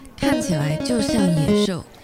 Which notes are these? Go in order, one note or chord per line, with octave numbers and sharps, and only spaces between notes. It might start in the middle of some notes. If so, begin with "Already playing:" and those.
C#4
D#4
C#4
D#4
C#4
D#4
C#4
D#4
C#4
D#4
C#4
D#4
C#4
G#3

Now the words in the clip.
看起来就像野兽，